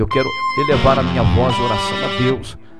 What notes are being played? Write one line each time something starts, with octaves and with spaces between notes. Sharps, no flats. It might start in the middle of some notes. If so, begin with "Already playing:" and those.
C6
F#3 A#3
F2
G3 B5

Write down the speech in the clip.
eu quero elevar a minha voz e oração a Deus